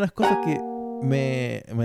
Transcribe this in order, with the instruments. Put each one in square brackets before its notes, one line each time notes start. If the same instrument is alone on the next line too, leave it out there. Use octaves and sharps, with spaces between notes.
[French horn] A#3 [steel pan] G4 G#5 [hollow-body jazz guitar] F#5 A#5